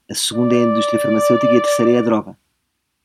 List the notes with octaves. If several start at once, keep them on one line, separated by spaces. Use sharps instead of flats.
D5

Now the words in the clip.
A segunda é a indústria farmacêutica e a terceira é a droga.